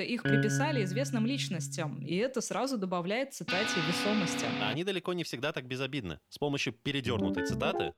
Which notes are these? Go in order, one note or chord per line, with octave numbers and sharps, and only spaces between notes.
C#3 F#6 G#6
C#3 B3
G2
G3 D4
C#4 A4 F#6 A6
C2 A3
A3 B4
F4 G#4 G5